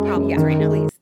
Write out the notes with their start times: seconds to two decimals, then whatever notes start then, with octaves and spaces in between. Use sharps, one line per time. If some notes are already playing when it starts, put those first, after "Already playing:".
Already playing: F#2 G#3
0.16 F#2
0.37 D#3
0.60 G#3